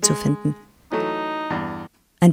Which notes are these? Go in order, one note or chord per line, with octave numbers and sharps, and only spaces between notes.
G#3
E3 F#3 A3 D#4
E2 G2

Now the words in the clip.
zu finden. Ein